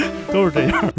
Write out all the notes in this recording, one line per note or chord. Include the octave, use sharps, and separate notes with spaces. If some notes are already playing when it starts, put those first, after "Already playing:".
G3 E4
D4
G3 E4